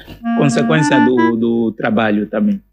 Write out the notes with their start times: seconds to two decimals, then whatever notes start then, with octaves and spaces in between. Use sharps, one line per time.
0.23 A#3
0.50 A#3
0.77 D4
0.91 D4
1.18 E4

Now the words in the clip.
Consequência do, do trabalho também.